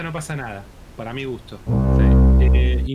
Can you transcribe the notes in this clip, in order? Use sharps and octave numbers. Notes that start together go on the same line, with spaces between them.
C2